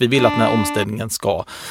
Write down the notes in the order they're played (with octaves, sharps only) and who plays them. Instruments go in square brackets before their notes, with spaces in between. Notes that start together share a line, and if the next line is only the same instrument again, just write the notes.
[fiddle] D4